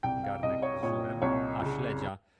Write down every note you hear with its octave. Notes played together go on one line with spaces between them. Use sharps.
C2 G5
F5
C2 D#5
C#5
A#2 C#5
C2 C#5
C#3